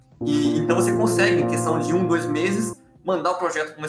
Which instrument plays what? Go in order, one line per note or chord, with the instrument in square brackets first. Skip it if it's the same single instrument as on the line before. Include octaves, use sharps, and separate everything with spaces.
[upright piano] A#2
A#2
A#2
F3
F3
A#2